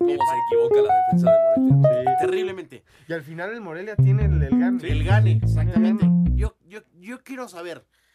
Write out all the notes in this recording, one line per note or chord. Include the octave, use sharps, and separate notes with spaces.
F4
A#5
A#4
G#4
F#5
F3
E5
C4
C#3
D#5
F#5
F#4
C3
D2
B3
G#1
A2
A1
A3
F3
B1